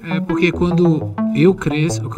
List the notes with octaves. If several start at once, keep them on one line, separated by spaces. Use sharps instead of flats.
F#3
E4
E2
E3
E3
G#2
A3
D#1
D3
A2